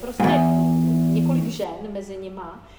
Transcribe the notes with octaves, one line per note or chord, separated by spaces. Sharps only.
E2 G#2